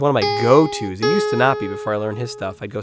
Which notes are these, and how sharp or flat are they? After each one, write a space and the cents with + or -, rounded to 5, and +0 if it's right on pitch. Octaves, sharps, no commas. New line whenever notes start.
G#4 -25
G#4 +25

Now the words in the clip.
one of my go-tos. It used to not be before I learned his stuff. I'd go